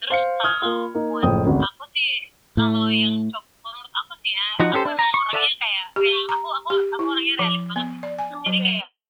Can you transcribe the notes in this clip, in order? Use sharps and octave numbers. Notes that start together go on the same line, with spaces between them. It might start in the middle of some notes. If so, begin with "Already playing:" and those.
C5 F5 C#7
D#6 F6 G#6
A#3 F4
A#3 D#4
F#1 A2 F3 G5 D#6
G#1 D2 C#3 F#4
A2 A3
F3 D#4 F#4 F#5
C#4 G4 A4 C5
D4
A#5
C#6
A4 D5 E5 F#5 A5
G4
A#5
G4
E4
F3
B3
D5
G#5
F#3